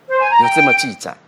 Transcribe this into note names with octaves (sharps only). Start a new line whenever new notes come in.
C5
G#5
A#5
G5